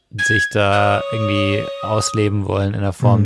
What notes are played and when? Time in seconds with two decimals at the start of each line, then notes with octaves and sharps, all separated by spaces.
0.19 G#6
0.73 C#5 D#6 F#6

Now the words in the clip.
sich da irgendwie ausleben wollen in einer Form, mhm.